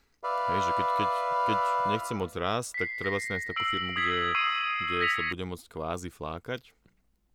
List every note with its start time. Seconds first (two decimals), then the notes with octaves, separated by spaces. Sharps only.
0.23 B4 D5 E5 F5
2.74 B6 C7
3.04 A#6
3.56 E6 C7 D7 F#7
3.96 D#6 G#6 B6 F#7
4.35 C#6 D#6 E6 C7 D7 D#7
5.00 G#6 A#6 B6 C#7 F7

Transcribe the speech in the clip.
Hej, že keď, keď, keď nechce moc rásť, tak treba si nájsť takú firmu, kde, kde sa bude môcť kvázi flákať